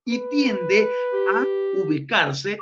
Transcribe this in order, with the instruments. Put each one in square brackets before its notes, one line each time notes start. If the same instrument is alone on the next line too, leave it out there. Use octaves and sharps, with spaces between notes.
[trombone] B4
[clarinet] G4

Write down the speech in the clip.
y tiende a ubicarse